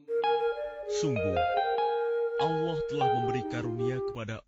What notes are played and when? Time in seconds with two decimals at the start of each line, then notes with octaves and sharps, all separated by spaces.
0.08 A#4
0.24 A#4 G#5
0.39 A#4
0.55 D5
0.85 G#4
1.16 A#4 D#5
1.31 C5
1.37 F5
1.47 C5
1.55 G#4 G5
1.62 A#4
1.78 G#5
2.39 G#5
3.01 G#4 G5
3.16 F4
3.21 G4
3.41 D#4
3.62 F4
3.78 G4
3.93 G4